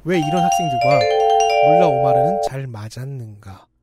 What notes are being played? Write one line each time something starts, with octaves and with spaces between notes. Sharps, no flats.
G5
F5
G5
F5
D5
C5
A4
G5
F5
G5
F5
D5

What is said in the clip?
왜 이런 학생들과 물라 오마르는 잘 맞았는가?